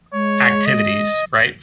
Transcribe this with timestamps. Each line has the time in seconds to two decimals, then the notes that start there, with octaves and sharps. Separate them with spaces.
0.13 G#3 C#5
0.66 D#5